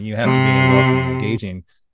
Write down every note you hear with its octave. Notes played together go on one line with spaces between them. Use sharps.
C3